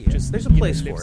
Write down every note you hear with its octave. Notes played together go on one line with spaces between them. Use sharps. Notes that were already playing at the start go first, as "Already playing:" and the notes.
C3
C#3
D#3